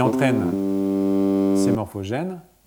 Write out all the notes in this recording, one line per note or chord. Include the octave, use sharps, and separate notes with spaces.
A2
C3
F2
G2